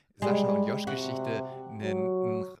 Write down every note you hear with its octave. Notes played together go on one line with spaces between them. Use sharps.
G3 G#3
C3 F#4
F#3